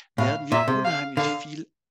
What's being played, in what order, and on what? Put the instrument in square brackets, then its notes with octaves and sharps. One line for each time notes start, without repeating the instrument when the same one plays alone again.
[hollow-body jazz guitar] A2 [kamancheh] F5
[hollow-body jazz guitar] A#2 [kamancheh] E5
[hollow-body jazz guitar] C3
[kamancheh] F5
[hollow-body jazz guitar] D3 [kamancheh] F5